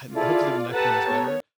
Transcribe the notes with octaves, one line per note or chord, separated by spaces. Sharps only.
E4 F4 G#4 A4 D5
G4 A4 B4 F#5 A5 A#5
B3 C#5